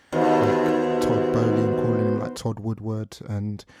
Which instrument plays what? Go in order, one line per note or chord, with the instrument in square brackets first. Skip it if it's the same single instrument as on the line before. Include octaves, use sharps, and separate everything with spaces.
[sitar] D#2 [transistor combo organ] B3 F#4 C5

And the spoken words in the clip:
like Todd Boehly and calling him like Todd Woodward and